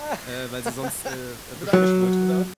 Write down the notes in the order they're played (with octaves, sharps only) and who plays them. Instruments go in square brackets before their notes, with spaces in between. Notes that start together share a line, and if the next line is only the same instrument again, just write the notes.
[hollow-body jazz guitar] F#3